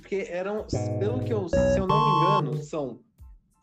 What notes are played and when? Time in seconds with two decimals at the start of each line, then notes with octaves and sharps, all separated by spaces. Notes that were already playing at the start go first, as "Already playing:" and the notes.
0.72 G#2 B2
1.53 B1 E2 C#5
1.89 D3 D#3 A5 C6 C#6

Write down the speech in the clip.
Porque eram, pelo que eu, se eu não me engano, são